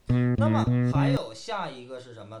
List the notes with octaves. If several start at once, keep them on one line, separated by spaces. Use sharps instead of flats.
B2
A2
B2
C#3